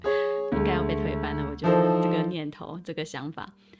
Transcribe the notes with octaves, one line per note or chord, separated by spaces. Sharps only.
G#4 C#5
D2 G#3 A3
E3 F3 D#4 A4 C5